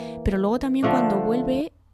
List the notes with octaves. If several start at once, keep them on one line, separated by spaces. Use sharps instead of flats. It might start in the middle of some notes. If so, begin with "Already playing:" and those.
Already playing: E3 A#3
D3 F3 A3 D4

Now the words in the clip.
pero luego también cuando vuelve